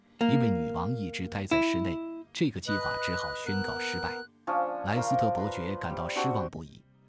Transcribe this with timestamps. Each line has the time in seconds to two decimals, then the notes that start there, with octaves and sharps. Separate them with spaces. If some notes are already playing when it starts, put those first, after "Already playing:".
0.21 A#3
1.51 E4
2.68 B4 D#5 F#6
3.45 B3 A#4 F#6
4.47 F3 C#4 D4
4.96 F4 A#4 C5
5.35 B4 C5 A#5
5.90 G3
6.15 C4 D4 F#4 G4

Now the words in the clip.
因为女王一直待在室内，这个计划只好宣告失败。莱斯特伯爵感到失望不已。